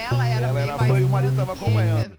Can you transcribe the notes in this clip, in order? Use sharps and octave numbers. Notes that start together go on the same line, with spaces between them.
B2
B2
C3
A2